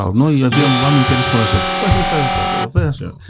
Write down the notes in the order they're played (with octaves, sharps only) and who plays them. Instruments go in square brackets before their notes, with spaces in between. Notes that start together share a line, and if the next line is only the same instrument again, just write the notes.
[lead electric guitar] F#3 G4